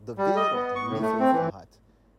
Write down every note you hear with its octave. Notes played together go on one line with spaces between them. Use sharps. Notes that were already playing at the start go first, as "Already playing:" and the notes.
G3
D#5
B3
C#6
A2
A3
C4
E3